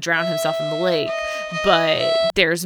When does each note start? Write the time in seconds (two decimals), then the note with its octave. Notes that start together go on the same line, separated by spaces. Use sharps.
0.16 E5
1.07 D#5
1.53 D#5
1.98 E5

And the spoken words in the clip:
drown himself in the lake, but there's